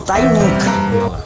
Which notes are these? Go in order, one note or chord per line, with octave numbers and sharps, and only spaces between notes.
E2 E5
C3 G3
G2 A#5
A#3